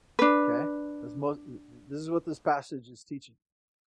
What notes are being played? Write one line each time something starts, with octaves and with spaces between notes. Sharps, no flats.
D4 B4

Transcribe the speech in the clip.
Okay? Most, this is what this passage is teaching.